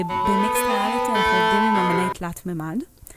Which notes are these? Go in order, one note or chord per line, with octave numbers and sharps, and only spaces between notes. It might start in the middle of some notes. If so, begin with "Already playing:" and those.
Already playing: A5
F#3 B5
A3 B5
B3
B3
C4
G5
B3 A5
B5
A3 A5
A5
A5
C6
A5
B5
B2
C3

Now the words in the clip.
ב mixed reality אנחנו עובדים עם אמני תלת-ממד,